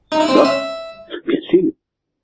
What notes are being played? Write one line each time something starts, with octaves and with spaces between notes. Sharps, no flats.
D#4
E4
C4
C#4
E5